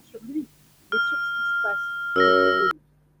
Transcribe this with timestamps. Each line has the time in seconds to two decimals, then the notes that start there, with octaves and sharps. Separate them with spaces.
0.92 F6
2.16 F#2 E6 F6 A#6